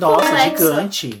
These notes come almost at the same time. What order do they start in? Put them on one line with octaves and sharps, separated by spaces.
D5 D#4 C#4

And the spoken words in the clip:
Nossa, complexa. gigante.